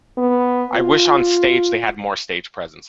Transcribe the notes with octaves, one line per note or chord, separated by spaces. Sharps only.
B3
F4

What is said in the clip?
I wish on stage they had more stage presence.